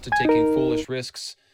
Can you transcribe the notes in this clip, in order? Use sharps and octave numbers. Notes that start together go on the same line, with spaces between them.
G#5 G#6
D#4 A#4